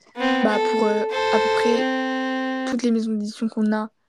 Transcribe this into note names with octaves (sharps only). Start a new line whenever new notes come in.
B3 C4
A4
A4 C5
C4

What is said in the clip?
bah pour euh, à peu près toutes les maisons d'édition qu'on a,